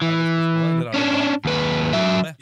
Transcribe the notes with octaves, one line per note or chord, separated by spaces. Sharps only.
E3
C#4 D4
D#2 B4
F#3 E5